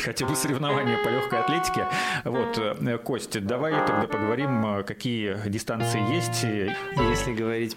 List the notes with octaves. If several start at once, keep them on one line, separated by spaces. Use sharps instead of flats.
C3
G#3
G#4
F#4
A#3
A#2
D#3 F3 G3 D4 G#4
D4 A4
C#4
A#2 F4
G4
G1 A4 C#5 B5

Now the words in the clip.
хотя бы соревнования по легкой атлетике. Вот, Кость, давай тогда поговорим, какие дистанции есть. Если говорить